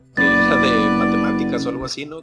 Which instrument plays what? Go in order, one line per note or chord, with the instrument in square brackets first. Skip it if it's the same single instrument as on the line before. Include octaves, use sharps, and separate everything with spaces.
[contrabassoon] F#1 [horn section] B3 B4 D5 [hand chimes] A6